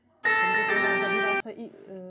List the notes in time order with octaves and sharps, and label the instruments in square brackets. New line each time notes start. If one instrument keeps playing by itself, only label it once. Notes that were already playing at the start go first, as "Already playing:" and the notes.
[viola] A4 [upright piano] A#6
[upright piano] C7
A#6
[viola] G4 [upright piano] A6
[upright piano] A#6
A6